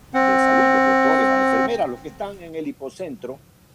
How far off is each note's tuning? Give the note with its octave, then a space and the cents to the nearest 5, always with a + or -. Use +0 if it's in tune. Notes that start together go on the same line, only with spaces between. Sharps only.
C4 +20 F#5 +0